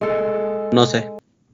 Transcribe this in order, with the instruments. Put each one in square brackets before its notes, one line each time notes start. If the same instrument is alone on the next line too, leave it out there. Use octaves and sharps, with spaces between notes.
[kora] G#3 A4